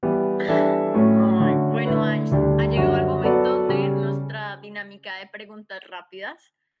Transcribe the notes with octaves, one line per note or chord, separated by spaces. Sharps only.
E3 G3 B3
E3 G3 D4 A4 E5
A2 F#3 A3 C#4
D3 A3 C#4 F#4
D3 A3 E4 B4
D2 D3 G3 D4 G4
F#2 D3 G3 C#4 F#4
F#3 B3 F#4 A4 D5
C#3 G3